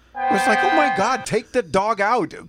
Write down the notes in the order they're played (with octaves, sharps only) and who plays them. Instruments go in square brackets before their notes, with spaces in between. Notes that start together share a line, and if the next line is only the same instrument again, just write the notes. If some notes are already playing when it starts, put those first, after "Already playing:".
[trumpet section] B3 C5 G5